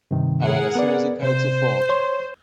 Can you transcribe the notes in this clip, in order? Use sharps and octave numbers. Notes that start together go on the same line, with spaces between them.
G2 C3 D#3
G#4 A#4 F#5
B3 B4 D5
C3 C5
C#5 C6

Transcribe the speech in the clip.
Aber das löse ich halt sofort.